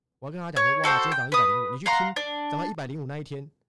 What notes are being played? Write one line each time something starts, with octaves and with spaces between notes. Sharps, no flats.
C#5
F#4 A4 C5 G5
G5
B4 D#6
F5 F#5 A#5 C6
D4